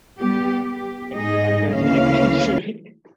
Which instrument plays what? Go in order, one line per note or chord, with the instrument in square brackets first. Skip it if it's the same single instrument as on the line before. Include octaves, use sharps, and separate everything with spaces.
[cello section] G3 B3 G4
G4
G#2 G#3 D#4 G#4 D#5
D2 C#3 E3 A#3 C#4 F5